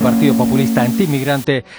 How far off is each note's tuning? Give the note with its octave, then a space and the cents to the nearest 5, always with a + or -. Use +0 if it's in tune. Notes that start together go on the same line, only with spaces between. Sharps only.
A#3 -40 C#4 +10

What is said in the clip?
Partido Populista antimigrante